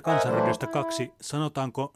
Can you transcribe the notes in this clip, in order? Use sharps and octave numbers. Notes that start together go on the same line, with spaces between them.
A#4 C5 D#5 E5 F#5 G#5
E3 F#3 A3 D4 E4 C5
E4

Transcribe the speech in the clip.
Kansanradiosta kaksi, sanotaanko